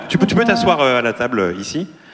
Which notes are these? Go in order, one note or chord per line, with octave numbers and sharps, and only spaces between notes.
C4
G#3
B2
A#3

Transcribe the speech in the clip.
Tu peux, tu peux t'asseoir euh, à la table ici.